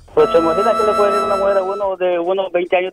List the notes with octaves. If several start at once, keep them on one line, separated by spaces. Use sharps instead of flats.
F2 A#3 E5 E6